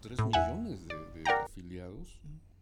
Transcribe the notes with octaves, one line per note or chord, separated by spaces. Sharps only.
A2
E2 E5 F#5 G#5
D5
A#4 D5 F#5 G5 A#5